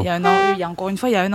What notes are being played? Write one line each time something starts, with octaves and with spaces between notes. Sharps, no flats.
G4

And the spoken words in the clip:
il y a un en- il y a encore une fois, il y a un